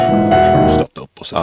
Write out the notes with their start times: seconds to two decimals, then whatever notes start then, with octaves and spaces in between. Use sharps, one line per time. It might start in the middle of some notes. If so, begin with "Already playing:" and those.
Already playing: A#1 E5 F#5
0.09 G#2 E3
0.31 E1 E5 F#5
0.54 D#2 D#3